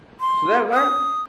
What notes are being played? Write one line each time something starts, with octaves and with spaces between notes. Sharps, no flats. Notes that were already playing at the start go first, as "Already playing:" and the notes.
C6
D#6